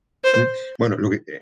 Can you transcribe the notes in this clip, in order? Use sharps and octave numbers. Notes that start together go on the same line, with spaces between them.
C5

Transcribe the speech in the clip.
¿Mm? Bueno, lo que,